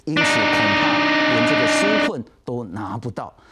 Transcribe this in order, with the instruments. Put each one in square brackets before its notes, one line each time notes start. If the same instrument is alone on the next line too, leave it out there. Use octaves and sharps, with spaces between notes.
[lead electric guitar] D4 D#4